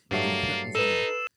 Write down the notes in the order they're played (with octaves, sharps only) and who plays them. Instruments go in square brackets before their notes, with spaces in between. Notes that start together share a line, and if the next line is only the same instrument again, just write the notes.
[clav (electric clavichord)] G2 F#3 A3 [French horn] A#3 [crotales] A6 C7 C#7
[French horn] D#4 [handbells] A4 B4 [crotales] E6 E7 F#7